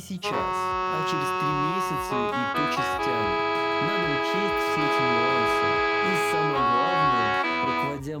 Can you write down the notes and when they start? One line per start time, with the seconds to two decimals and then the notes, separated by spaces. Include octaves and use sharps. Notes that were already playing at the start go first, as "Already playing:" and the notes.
0.24 G#3
0.32 C#3 F#3
2.10 G#3
2.32 C#4
2.54 B3 E4
2.76 C#4 F#4
2.98 E4 G#4
4.76 E4 G#4
6.54 C#4 F#4
7.43 B3 E4
7.65 B3 E4